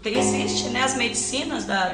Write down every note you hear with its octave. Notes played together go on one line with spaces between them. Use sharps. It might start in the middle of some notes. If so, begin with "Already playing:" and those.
G#2 B2